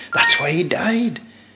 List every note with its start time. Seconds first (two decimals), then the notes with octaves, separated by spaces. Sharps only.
0.13 F6
0.18 A#5
0.24 A#6
0.29 D7